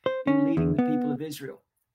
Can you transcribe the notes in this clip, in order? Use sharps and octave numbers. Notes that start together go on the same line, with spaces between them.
C5
C#4
E2
B3